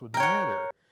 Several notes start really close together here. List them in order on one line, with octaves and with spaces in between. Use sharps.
A#4 G5 C#5 F#5